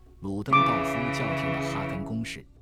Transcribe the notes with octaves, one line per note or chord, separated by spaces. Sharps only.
C#3 E3 D6